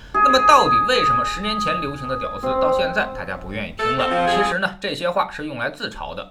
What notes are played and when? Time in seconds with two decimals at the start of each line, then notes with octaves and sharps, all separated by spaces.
0.14 G#4
2.43 C4
3.79 A4
3.99 C4
4.11 F3
4.27 G#4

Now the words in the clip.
那么，到底为什么十年前流行的屌丝到现在大家不愿意听了？其实呢，这些话是用来自嘲的。